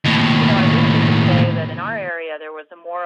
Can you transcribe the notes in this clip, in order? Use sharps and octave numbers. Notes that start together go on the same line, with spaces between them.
D#2 A2